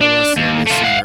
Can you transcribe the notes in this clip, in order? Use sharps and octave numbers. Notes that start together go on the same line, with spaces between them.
D4
D#2
A3 F4
F5 F#5